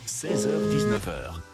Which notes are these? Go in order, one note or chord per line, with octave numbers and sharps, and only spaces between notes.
C2 G#3 G#4
C2
D#3